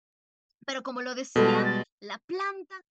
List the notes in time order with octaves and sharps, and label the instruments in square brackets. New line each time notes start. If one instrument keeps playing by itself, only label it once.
[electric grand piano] B2 G3 G#3 [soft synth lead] A4
[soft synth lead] A6